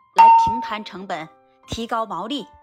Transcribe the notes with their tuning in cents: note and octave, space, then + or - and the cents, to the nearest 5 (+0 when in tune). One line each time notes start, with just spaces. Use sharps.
A#5 -35